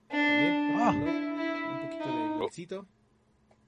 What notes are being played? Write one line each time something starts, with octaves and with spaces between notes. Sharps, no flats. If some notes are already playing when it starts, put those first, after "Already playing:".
D4
E4
E4
D#4